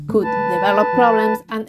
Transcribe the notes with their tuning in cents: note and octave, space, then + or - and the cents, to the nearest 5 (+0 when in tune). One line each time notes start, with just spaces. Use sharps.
B4 +0 A5 +0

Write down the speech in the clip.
could develop problems and